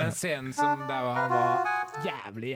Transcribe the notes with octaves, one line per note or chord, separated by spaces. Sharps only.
D4
D5
B4 F5 A#5
F4 F#4
F#5 G#5 D#6
A4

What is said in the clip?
den scenen som der han var jævlig,